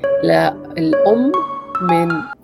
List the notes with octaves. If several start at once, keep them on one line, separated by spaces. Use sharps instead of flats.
C#5
C#5
C#6
E6
G#5
F6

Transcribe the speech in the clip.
للأم من